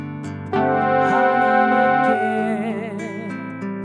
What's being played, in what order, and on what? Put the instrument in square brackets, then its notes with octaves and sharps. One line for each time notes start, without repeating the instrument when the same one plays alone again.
[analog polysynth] A3 G4 [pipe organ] C4 [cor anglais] F#5